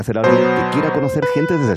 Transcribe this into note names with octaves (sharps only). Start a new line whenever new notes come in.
B2 F#3 B3 C5
B4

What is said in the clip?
hacer alguien que quiera conocer gente desde